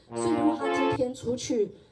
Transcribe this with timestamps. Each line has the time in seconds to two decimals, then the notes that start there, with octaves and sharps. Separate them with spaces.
0.10 A#2
0.61 F3 C#4 F4 A4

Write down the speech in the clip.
所以如果他今天出去，